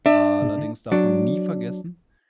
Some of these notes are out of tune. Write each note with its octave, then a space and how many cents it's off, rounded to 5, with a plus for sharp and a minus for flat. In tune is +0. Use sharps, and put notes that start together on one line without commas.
D4 +25 E5 +0
F#3 +0 D4 +5